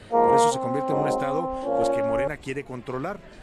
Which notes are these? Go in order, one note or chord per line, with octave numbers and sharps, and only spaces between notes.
G#2 F3 A#3
C4
G#2 D#3 F#3
A#2 F3 C#4